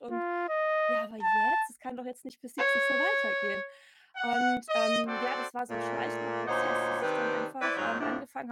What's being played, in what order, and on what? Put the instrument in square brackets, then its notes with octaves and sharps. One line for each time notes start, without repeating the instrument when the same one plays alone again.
[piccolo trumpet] F4
D#5
A5
[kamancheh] C#5
[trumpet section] F#5
D#5
C4 F#4 A4 C5 D5
[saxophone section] A#2 A3
D2 A#2 D#4 C5 C#5 F#5
C3 D#3 C4 D4 B4
E3 E4 B4 C5 D5
F2 G#2 F#3 C4 D#4
F2 A2 C3 F3 D4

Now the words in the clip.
und ja, aber jetzt, es kann doch jetzt nicht bis 70 so weitergehen. Und ähm, ja, das war so ein schleichender Prozess, dass ich dann einfach ähm, angefangen